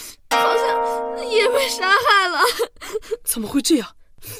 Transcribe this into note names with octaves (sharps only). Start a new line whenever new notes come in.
A#3 C4 D#4 A#4